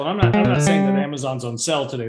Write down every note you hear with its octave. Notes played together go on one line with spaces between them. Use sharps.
A#2
G#3
B2
D3
G3